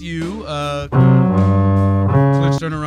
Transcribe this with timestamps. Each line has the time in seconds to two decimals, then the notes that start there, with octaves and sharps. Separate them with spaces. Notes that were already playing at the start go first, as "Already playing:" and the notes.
0.92 C3 F#3
1.30 G2
2.10 C#3